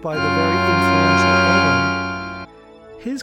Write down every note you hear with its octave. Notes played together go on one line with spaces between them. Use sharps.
F#2 C#4 F4 G5 F6